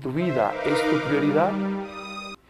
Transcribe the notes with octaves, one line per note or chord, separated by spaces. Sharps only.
C5 E5
D#4 A#4 B4 F5 D6
G3
D#6